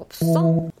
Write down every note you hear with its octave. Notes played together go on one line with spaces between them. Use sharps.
E3